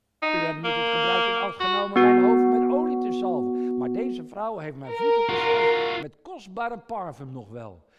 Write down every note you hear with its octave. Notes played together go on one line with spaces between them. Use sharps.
D#4
A#3
F#4
B3 F#4
A#4
F4 F#4